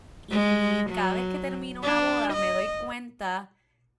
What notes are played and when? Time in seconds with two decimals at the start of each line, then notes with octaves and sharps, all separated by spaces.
0.31 G#3
0.90 F#3
1.83 D4
2.33 D#5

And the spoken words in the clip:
Y cada vez que termino una boda me doy cuenta